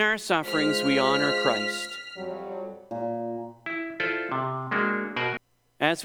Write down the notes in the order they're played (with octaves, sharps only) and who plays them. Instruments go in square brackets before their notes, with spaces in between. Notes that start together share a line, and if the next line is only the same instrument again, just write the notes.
[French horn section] G#3 F4 C5 [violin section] F6 B6
[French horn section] F2 F#3 G3
[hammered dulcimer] A#2
[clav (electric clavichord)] E4
E4 F4 A4 C5 D5
C3
G#3 A#3 D4 F#4
B2 F#4 A#4 C5 F#5 G#5